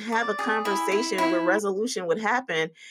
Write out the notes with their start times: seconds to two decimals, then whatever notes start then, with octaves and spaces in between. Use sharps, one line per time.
0.12 D5
0.39 G#4
0.65 E4
0.92 E4
1.18 E4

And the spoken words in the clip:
have a conversation where resolution would happen.